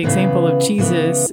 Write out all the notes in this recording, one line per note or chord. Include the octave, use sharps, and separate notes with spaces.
C#3 E3 B3
C#3 E3 B3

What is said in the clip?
example of Jesus